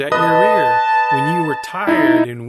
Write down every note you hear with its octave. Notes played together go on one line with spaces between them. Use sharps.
B4 D#5 A5 D#6
D#4 E4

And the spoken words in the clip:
at your rear when you were tired and